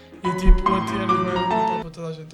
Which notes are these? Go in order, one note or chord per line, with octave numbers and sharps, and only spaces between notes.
F#3 B5
F#3
A2 C6
A2
F#3 D6
F#3
A#5
A3 A5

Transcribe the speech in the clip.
e tipo a ti eras bem brutal para toda a gente.